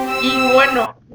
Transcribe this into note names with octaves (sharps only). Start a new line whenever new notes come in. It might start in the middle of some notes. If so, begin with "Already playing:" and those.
Already playing: C4 G4
E6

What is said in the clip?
y bueno,